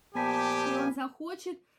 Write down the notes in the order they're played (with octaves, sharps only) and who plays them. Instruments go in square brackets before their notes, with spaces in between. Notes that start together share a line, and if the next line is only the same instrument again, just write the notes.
[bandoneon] A#2 F3 G#5 [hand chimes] B3 B5 B6 [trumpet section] G4 [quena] A5